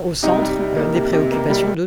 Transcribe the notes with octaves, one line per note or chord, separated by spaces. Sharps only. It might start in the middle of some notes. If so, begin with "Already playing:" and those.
C3 D#4
G3
G3
A#3 D#4
C3
C3
A#3
G3